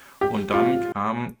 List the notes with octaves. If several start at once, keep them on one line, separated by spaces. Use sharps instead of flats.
G4
F4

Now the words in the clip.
Und dann kam